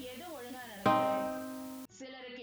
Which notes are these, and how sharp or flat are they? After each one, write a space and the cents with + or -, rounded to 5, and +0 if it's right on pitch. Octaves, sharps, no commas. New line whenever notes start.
C4 +0 D#4 +0